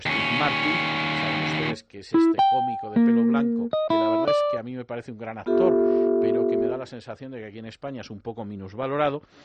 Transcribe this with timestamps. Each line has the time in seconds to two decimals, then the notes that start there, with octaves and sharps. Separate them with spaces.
0.06 D#2 C#4
2.14 E4
2.39 G5
2.96 A#3
3.73 D#5
3.90 E4
4.28 D5
5.46 B3 F4 G4 A4 E5